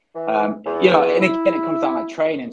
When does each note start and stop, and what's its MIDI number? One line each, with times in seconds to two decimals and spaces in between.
0.16 0.50 52
0.66 1.17 40
1.20 2.15 64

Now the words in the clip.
Um, you know, and again, it comes down like training.